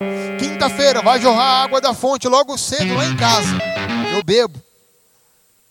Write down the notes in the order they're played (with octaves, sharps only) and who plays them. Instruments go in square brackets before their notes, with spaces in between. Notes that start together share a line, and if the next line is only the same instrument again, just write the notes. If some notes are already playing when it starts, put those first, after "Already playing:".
[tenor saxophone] C#3 [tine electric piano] G3
[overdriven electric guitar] F#3
C3
A#2
G#4
F#2
E5
G2
A#2
G#4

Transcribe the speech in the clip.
Quinta-feira, vai jorrar água da fonte logo cedo, lá em casa. Eu bebo.